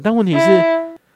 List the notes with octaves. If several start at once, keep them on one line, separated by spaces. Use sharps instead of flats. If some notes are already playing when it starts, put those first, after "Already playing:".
E4